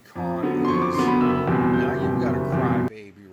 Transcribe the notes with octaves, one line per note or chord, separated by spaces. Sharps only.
F2
D3 F#3 B3
C6
F2 C#6
D6
D3 F#3 B3 C6
B5
F#1 E6
E2 B2 G3 C4
F#1 G6
E2 B2 G3 C4
F#1
E2 B2 G3 C4